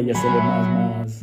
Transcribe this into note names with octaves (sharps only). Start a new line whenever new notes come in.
F#3 G#5 B5
E5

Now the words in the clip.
y hacerle más, más.